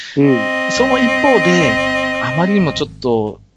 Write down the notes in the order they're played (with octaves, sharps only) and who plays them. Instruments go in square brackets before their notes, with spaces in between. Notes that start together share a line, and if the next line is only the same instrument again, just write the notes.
[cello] C4 D#5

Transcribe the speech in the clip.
うん。その一方で、あまりにもちょっと、